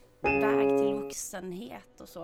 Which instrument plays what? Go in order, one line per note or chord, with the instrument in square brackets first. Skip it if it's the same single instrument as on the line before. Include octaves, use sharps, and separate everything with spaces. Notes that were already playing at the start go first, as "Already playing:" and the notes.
[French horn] C#3 [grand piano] G#4 D#7 E7